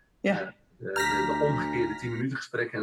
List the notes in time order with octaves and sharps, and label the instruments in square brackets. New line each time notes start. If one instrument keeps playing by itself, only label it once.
[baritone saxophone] D2 [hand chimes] A#5 G6 [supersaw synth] F6 A#6 B6